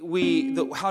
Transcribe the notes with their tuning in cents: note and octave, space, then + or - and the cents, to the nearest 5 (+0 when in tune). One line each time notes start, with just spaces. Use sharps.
C4 +45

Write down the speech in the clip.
we the, how